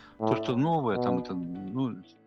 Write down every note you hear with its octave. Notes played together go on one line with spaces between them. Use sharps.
A2
B2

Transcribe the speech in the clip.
то, что новое, там это, ну,